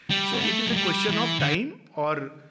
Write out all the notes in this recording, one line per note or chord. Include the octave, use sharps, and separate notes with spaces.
G3
B3
A3
F#3
G3
E3
D3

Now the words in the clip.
So it is a question of time और